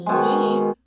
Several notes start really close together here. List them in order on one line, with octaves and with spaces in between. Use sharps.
G#3 B2 D#3